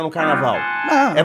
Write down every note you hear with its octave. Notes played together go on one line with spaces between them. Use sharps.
G3 B3 C4 D#4 F4
F#5 G#5 A5 C6